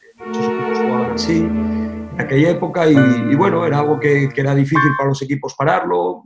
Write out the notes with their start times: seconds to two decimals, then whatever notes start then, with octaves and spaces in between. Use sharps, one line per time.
0.22 A3 F#4 A4 A#4
1.13 E2 A3 D4
2.12 F3 D4
2.94 A#2 F4 D5 F#6
4.75 C6 C#6 G6 A6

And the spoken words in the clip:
muchos equipos jugaban así en aquella época y, bueno, era algo que, que, era difícil para los equipos pararlo,